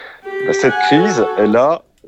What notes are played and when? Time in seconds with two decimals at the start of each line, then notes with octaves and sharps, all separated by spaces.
0.24 G4
0.65 F#5 G#5
0.95 F#4 A4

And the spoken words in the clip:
Ben, cette crise, elle a